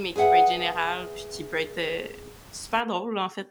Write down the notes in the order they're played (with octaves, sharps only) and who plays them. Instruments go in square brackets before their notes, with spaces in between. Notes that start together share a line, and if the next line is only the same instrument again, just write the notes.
[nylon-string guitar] G#4 B4 E5 F#5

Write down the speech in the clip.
mais qui peut être général, puis qui peut être euh, super drôle, en fait.